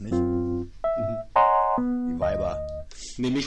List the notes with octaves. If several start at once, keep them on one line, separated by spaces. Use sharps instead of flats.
F#2 C4 F4
E5
C#5 D#5 F#5 G#5 A#5 C6
B3
D2 D#5